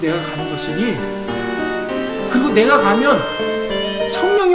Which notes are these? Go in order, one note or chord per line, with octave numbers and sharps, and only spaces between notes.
D#3 D4
F#4
A#3
G3
A#2 F#4
D#4
C4 G4
A4
G3
F#4
D3 G4
A4
A4 A#4
A#4
D#4 C5
A3
G3 D5
D#5
A#4 D#5
F#5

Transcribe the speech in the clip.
내가 가는 것이니 그리고 내가 가면 성령이